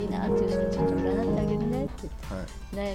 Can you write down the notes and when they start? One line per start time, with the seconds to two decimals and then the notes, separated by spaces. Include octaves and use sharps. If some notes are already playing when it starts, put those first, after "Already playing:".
Already playing: G#2 F#3
0.27 G#2 F#3 A#4
0.51 C#5
0.77 F#2 F#3 A#4
1.02 A#4
1.27 G#2 D#3 G#3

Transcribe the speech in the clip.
いいなっていう人はちょっと占ってあげるねって言ってはい。